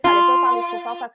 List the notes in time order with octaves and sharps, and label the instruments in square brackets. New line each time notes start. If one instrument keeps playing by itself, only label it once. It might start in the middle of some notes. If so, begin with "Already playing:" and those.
[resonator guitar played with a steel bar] F4